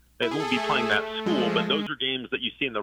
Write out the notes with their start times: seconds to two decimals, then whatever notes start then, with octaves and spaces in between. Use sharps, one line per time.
0.22 E4
0.31 G#4
0.40 A4
0.48 G#4
0.57 A3
1.26 G#3
1.38 F3
1.49 F3
1.61 G#3
1.71 G#3